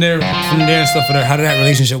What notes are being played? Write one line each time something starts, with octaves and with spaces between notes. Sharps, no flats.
F#2
F3
F5
D#5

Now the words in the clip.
there, from there and stuff. There, how did that relationship